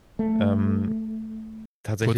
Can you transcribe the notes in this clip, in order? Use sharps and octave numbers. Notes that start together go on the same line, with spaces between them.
A3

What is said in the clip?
Ähm, tatsächlich.